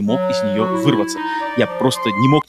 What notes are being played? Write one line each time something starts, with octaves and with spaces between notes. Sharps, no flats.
F#3
F#4
E4
D#4
D5
F3
C6
C6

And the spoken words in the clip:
мог из нее вырваться. Я просто не мог